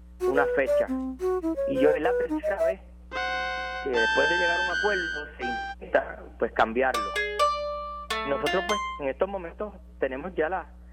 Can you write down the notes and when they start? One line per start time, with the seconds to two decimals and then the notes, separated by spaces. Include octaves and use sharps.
0.21 F#4
0.34 B4
0.66 D5
0.88 C4
1.21 F#4
1.42 E4
1.56 C#5
1.74 C5
2.04 B4
2.29 D#4
2.43 D#5
2.58 E5
3.12 C5 F#5
3.94 A5 G6
4.71 F#6 G6
5.41 G5
6.94 D5
7.16 G#4
7.39 D5
8.10 A3
8.46 F4
8.69 C6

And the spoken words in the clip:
una fecha. Y yo es la tercera vez que después de llegar a un acuerdo se intenta pues cambiarlo nosotros pues en estos momentos tenemos ya la,